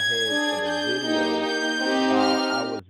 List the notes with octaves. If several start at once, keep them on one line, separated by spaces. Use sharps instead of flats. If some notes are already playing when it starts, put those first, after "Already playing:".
Already playing: G#6
D4 G#4
G6
A#3 D#4 G4
G6
C4 D#4 G4
F6